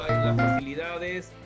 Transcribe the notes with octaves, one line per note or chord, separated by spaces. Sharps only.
A#2 E5
A#2
C4 F5